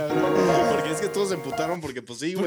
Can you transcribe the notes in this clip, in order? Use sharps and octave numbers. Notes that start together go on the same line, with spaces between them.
D#3 A#3 C#4 F#4 A#4
A#4 C#5
C5 D#5
C#5 F5
F5